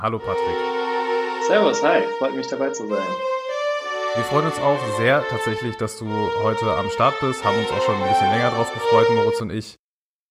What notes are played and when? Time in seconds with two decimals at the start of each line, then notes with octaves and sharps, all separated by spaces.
0.22 C4 F#4 A4 A#4
2.92 C5
3.22 C5
3.52 D5
3.82 D4 F#4 A4
4.72 C5
5.17 A4
6.08 A#4
6.53 A#4
6.98 A4
7.42 C4 F#4 A4 A#4
7.72 C5
8.03 G5
8.33 D5
8.77 A#4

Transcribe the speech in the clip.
Hallo Patrick. Servus, hi, freut mich dabei zu sein. Wir freuen uns auch sehr tatsächlich, dass du heute am Start bist, haben uns auch schon ein bisschen länger drauf gefreut, Moritz und ich.